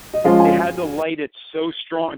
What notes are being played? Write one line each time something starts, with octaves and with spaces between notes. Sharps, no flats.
D#5
F3 G#3 C#4 F4 F5
G#5